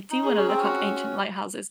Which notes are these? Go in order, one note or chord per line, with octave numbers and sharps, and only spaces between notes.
D#4
G#4
C#4
C4
C#4 F#4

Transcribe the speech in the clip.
do want to look up ancient lighthouses